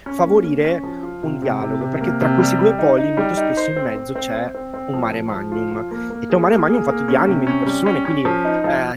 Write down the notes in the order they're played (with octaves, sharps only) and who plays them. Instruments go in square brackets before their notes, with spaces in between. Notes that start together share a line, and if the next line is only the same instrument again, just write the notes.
[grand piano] C#4
A#3
C#4
C#4
F3
F4
C3
C3
C3
C3
A#3
C3
G3
G3
D#4
D#4
G3
D#4
C5
C4
C4
C4
C5
C4
C4
F3
F3
F3
F4
F3
A#3
A#3
G#4
A#3
G#4
A#3
C#4
C3
C#4
G3
C#4
C#4
F3
D#4
F3